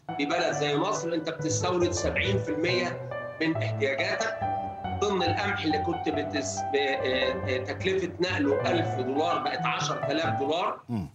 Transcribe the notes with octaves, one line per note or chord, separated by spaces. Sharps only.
E3 F#5
E5
F#5
E5
D3 D5
B4
B4
D3 B4
A2
G2 A4
F#2 C5
F#2
D5
E2
D5
F#2
A2 B4
B4
B2 C5
D5
A2 E5
E5
D5
E5
G2 G5
F#2
F#2 F#5
G5
G2 F#5
F#2 G5
F#5
G2 E5
E5
G5
G5
C5
G2 D5
E2 D5
E2 C5
F#2
G2 D5
G2
F#2
G2
B4
C5
B2 D5
E5
A2 F#5
G5
F#5
F#5
E3
D3
D5
B2 E5
A2 G5